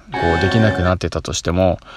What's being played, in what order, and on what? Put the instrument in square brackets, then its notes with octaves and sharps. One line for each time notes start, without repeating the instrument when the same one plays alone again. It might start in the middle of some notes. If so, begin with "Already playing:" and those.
[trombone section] C#2 C3 C#4 [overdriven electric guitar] F#4 [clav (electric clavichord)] G#5 [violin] G6 A6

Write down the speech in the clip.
こうできなくなってたとしても、